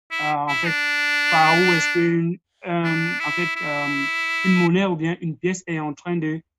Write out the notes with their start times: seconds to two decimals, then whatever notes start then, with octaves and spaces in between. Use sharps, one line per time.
0.11 E4
0.48 E4
0.67 D4
2.84 D4
3.20 E4
3.56 E4